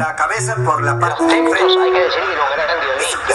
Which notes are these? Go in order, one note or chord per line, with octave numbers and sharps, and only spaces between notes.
B2
B2
A#2
E4
F#4